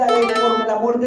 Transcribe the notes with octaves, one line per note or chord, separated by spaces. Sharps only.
A4
F#4
G4
A3
A4